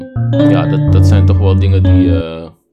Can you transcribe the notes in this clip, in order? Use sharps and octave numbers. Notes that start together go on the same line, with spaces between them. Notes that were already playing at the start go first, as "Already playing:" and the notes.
Already playing: C4
A#2
C#4
D3 D4
D3
F#2
G3
F#2
F#2
F2 C#4